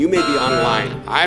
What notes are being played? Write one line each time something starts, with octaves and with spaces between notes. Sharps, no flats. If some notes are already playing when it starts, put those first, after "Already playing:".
A#3 C4 E5 E6 F6
D2 B2 E3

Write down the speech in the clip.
you may be online. I